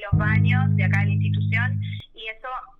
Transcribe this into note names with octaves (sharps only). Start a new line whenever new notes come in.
G#2 D#3